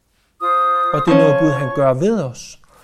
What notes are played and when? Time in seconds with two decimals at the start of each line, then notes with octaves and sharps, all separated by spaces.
0.40 F4 C5 D#6
1.07 F3 C#4 C#5 C#6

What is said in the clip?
og det er noget Gud han gør ved os.